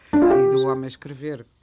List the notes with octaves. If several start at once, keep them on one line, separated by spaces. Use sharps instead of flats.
D4
F4
G4